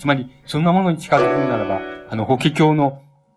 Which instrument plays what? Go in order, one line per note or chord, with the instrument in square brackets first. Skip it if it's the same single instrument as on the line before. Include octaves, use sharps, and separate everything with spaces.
[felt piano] D4 E4 F#4 B4 C#5 D6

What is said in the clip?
つまり、そんなものに近づくならば、あの、法華経の、